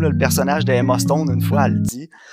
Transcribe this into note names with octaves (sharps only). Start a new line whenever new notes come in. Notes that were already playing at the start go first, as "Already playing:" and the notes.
Already playing: F#2 D#3 F#3
A#3
F#3
A#2
C#4
E3
G#2
G#3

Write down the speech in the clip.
là, le personnage d'Emma Stone, une fois, elle le dit.